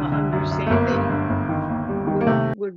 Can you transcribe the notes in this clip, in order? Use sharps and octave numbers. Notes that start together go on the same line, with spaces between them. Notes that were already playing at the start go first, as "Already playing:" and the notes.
Already playing: C2 D3
D3
F#2
F#2
A3
G1 A#3
G2
D3
G1
D#3
D#2
G3
D#3
A#3
C3 A3